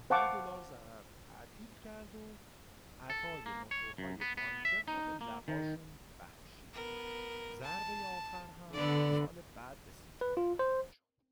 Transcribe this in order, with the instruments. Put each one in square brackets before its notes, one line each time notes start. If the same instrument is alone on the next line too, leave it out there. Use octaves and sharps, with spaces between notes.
[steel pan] C5 F5 F#5 A5 C#6 D6
[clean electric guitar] A4
A#3
C#5
F#2
B3
B3
E5
D#4
A#3
D#3
[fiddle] B3 A#4
A5
[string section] D3 [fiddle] B3 D5
[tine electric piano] B4
F4
C5